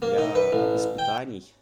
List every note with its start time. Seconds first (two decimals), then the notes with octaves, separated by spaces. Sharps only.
0.02 A#3
0.18 D#4
0.35 B4
0.53 A1
0.98 G5